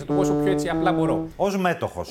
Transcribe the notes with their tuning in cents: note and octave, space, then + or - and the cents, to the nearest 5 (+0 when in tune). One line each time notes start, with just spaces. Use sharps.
D3 +5
E3 -35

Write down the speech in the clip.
Θα το πω όσο πιο έτσι απλά μπορώ. Ω μέτοχος.